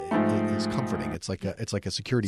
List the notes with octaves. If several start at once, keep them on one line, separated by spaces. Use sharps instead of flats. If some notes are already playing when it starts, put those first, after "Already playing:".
Already playing: G4
G#2 F3 A3